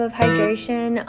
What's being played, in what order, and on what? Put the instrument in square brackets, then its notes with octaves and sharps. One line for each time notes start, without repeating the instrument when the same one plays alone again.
[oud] E3